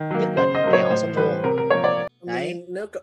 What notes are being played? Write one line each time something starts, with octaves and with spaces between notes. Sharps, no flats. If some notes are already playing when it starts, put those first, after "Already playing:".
Already playing: D#3
F#3 A#3
C#3 C5
D#5
F#3 A#3
C#5
A2 C5
E3 G3 B4
C3 A#4
A#4
F3 A#3 C#5
D5